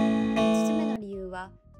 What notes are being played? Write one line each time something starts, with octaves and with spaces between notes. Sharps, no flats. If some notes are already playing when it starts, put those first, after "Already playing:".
Already playing: A2 E3 A3 C#4
E3 A3